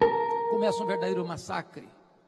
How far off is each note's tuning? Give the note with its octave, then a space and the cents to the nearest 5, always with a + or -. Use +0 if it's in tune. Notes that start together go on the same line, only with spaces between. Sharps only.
A#4 +0 A5 +0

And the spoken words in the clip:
começa um verdadeiro massacre.